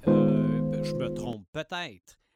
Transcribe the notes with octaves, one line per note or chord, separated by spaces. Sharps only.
D#3 G#3 B3 F4 C5